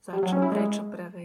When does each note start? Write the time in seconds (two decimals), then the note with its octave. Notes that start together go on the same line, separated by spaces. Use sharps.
0.13 G3
0.23 F#3
0.32 C#4
0.42 E4
0.52 G#3